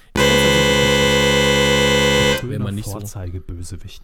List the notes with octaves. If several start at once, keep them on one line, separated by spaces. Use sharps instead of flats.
C#2 B4 C5